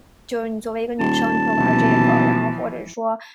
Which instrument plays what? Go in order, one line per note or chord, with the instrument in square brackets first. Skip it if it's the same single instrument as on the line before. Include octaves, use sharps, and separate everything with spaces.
[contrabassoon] D#1 [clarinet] A5
[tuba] B2 [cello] E3 F3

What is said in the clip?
就是你作为一个女生你会玩这个，然后或者说，